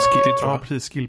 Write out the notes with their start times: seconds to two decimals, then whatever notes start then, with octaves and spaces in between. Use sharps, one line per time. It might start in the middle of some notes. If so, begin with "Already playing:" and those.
Already playing: C#5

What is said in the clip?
skill, tror jag. Ja, precis. Skill